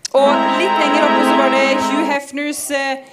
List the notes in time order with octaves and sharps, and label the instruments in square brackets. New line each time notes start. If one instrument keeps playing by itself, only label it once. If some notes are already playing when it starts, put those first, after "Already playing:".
[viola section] G#3 A3 C4 E4 E5 A#5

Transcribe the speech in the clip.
Og litt lenger oppe så var det Hugh Hefners eh,